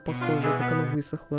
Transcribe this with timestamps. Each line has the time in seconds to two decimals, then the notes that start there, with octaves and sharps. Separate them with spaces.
0.09 B2
0.20 D4 F4
0.43 E3 G#3
0.60 B3